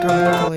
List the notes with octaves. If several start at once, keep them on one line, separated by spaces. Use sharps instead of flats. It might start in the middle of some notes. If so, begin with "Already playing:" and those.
Already playing: F4
F3
A2
A4